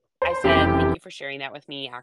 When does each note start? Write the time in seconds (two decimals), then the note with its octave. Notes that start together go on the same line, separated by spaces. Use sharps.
0.22 C5
0.44 F1 F#2 E3 G4